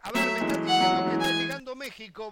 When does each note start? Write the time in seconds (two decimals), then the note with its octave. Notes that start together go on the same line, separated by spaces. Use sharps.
0.14 F#3 A3 E5
0.41 E3 G#3
0.67 F#5
0.80 F#3
0.93 F#3
1.06 E3 G#3
1.20 G#5